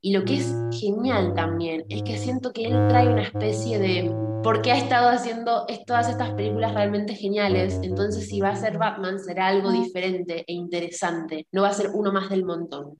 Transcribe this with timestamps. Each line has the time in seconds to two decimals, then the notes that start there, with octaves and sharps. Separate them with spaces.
0.20 A#2
1.02 G2
1.82 G#2
2.63 G#2
3.34 G#2
3.44 A2
5.86 G#2
7.48 G2
7.68 F#2
7.88 G2
8.08 F#2
8.28 G2
8.48 A#2
8.69 E3
9.63 A#3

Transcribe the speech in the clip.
Y lo que es genial también es que siento que él trae una especie de... porque ha estado haciendo todas estas películas realmente geniales, entonces si va a ser Batman será algo diferente e interesante, no va a ser uno más del montón.